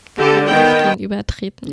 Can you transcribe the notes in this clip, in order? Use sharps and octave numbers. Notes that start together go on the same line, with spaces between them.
D3 G4 A4
D#3 B3 G5